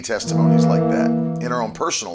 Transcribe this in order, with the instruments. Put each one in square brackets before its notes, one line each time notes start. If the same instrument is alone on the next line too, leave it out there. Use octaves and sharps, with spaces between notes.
[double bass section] E3 A#3